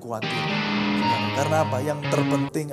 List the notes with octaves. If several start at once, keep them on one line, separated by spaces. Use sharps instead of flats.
D#3 G4
G#3 D4
G#2 A#5
C#3